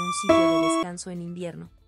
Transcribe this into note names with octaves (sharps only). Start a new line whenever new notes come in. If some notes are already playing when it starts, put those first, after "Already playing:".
Already playing: D6
E4 C#6
C#6